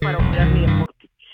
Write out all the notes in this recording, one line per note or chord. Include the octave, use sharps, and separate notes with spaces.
D3
E1 B1 F#2
C2 F#2 D#3 E3
G2 D#3 E3